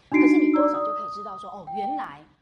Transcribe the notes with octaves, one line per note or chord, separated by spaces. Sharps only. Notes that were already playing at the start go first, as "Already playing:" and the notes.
D4 D#4 F#4 C7 D7
D5 A#5 E6
D#6
G5